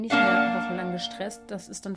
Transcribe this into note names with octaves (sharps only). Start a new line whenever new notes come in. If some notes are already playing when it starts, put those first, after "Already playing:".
A#3 D4 F5 F#5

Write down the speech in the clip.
nicht mehr wochenlang gestresst. Das ist dann